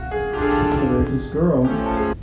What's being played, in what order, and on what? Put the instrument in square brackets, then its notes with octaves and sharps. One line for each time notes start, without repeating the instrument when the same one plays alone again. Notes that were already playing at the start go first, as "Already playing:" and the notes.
Already playing: [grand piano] F4 F#4
G#4
[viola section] D4 F4 A4 [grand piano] G4
[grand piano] G#4
G4
[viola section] F3 A3 C#4 [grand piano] G4
[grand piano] A4
G#4